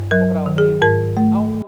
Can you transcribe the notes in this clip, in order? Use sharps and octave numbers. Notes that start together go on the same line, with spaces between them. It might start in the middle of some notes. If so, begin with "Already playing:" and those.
Already playing: G2
F#3 A#4
D#3
G#4
G#2 A#4
A3